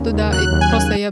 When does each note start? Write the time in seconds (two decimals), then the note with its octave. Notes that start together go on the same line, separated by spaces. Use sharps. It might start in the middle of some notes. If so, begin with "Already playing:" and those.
Already playing: D#2 C#3
0.14 D#2
0.33 F#3 F#6
0.52 D#2
0.61 G#5
0.72 C#3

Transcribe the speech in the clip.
туда просто я